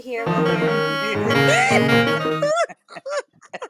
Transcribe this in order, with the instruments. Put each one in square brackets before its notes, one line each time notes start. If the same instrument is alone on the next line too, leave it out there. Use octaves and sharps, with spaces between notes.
[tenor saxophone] C#4
[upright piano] F3 [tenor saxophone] D#4
[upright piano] D#3
[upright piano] F3 [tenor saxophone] C#4
[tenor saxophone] A#3
[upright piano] D#3
[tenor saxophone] C#4
[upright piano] G#2
[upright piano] A#2 [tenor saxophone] C#4
[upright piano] C#3 [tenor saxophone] A#3
[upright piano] A#2 [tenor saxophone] G#3
[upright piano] C#3
[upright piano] A#2 [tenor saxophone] A#3
[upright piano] D#3 [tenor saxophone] C#4
[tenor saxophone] D#4
[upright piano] D#3
[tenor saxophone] D#4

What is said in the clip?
hear will hear. You know, what happened.